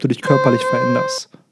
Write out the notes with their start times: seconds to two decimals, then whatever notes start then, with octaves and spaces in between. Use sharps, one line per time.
0.24 C5
0.63 C5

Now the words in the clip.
du dich körperlich veränderst?